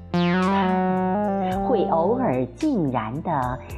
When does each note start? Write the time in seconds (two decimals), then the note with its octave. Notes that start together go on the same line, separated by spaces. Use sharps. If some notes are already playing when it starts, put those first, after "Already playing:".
0.14 F3
0.34 F#3
0.48 G3
0.62 F#3
1.14 G#3
1.28 G3
1.42 F#3
1.55 G3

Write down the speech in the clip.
他们。会偶尔静然地